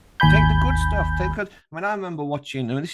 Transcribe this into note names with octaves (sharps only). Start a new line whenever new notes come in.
G#1 D#2 G#5 B5 G6